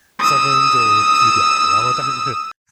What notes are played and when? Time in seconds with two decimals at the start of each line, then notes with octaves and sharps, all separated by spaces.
0.19 D#6 E6